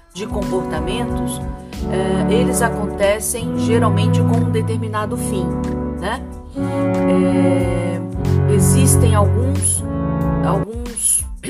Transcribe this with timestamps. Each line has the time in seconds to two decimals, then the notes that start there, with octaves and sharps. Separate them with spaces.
0.18 D2 C#3 F#3 B3
1.78 D2 D3 F#3
3.37 G#2 E3 B3
4.97 D2 D3 F#3 B3
6.56 A2 F#3 C#4
8.15 F#2 C#3 F#3
9.75 D2 C#3 E3 A3 C#4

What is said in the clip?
de comportamentos é, eles acontecem geralmente com um determinado fim, né? É, existem alguns, alguns